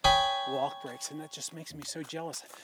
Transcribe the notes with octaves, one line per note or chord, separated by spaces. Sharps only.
C#5 G5 G#5 B5 D#6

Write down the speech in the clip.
walk breaks, and that just makes me so jealous.